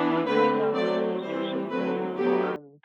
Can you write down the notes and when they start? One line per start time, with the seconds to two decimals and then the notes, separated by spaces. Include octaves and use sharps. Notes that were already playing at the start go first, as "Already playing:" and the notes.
Already playing: E3 B3 D4
0.26 D3 A3 C4 B4
0.73 F#3 A3 C4 D5
1.22 E3 G3 C4 C5
1.69 D3 F#3 A3 C4 B4
2.16 D3 F#3 B3 G4